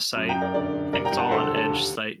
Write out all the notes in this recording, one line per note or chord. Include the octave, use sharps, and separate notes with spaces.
F#2
G5 A#5
F#2
A#4 D5
D3 A#4 D5
D3
G2 A#4 D5
G5 A#5
G2
F#5 A5
D3 A4 C5
A4
D3
A4
D#2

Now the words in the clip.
site. I think it's all on Edge site